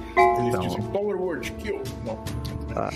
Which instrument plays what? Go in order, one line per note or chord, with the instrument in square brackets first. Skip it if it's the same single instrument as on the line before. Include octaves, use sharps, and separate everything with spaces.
[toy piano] F#4 F5 G#5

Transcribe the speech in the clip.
Eles Então. dizem Power Word Kill. Não.